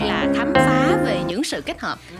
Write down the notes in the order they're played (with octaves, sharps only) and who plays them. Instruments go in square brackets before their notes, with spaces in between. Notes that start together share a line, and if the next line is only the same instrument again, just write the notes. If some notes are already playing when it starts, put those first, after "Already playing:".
Already playing: [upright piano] C#2 C4
C#4
[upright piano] D#2 [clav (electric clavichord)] C4
[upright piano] F4